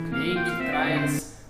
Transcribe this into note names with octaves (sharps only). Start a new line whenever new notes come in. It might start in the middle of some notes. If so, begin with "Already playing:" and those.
Already playing: E3
A#3 F5
F5
F4 G5
F5
C4 E5
D5
D3 E5
C5